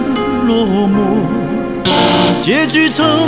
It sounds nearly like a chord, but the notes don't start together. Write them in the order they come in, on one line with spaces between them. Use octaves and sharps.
F#3 D4 F3